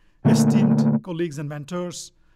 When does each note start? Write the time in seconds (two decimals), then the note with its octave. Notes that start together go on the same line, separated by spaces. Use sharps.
0.25 A#2 D3 A3 A#3